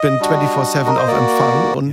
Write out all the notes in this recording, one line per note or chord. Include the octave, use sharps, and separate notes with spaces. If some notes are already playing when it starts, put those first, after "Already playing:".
Already playing: D#5
G3 D4 F#4
A#4
C5
A#3 F#4 D5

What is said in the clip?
bin 24-7 auf Empfang und